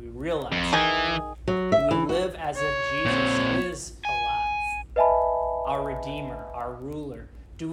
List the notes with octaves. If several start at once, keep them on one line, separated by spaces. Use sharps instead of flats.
F2
D#3 E3 G#4
F#3
E5
E3
F#4
C#5
A#2 C4
G#5
B4 D#5 E5 G#5 A5 B5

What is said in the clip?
we realize it? Do we live as if Jesus is alive, our Redeemer, our ruler? Do